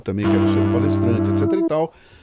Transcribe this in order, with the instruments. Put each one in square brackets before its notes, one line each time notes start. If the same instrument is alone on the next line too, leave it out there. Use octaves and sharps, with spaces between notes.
[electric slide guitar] G2 [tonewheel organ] E4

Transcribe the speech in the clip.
Também quero ser um palestrante, etc e tal.